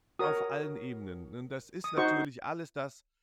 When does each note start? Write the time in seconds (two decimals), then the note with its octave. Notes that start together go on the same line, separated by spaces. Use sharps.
0.19 F#4 A#4 C#5 D#6
1.84 D#6
1.97 D#4 F#4 C5 C#6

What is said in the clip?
auf allen Ebenen. Und das ist natürlich alles das,